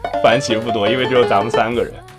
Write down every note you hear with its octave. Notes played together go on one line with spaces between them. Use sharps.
F#5
D4 F5
D5
G#3 C#5
F5
G#3 C#5
A4
F#4
G#3 G#4
A4
A4